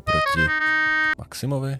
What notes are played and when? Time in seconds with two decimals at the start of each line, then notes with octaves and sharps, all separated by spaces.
0.08 D#5
0.26 C#5
0.36 C5
0.48 D#4
0.60 D#4